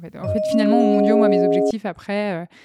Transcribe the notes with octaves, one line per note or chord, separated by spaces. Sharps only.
D#5
D#5
C#4
G#4
F#5
D#5
G#4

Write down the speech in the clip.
fait. En Ouais. fait, finalement, au mondiaux, moi, mes objectifs après, euh,